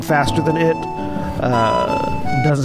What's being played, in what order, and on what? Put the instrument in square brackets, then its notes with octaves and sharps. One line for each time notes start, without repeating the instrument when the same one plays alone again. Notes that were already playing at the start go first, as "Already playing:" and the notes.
Already playing: [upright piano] E3
[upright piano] B3 [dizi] A5
[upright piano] A1
A2
E3
F#4
G2
F#3
C#4
[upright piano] E2 [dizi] B5
[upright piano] E2
[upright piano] C#3 [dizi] A5
[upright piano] G3
[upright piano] B1 [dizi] F#5